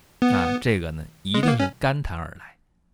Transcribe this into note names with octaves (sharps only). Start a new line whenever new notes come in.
B3
G#3
B3
A#3
C#4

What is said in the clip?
啊，这个呢一定是肝痰而来。